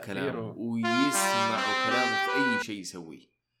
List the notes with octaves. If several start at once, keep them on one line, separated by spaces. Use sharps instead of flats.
F4
G3
C4
G4
B4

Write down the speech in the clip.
كلامه ويسمعوا كلامه في أي شيء يسويه.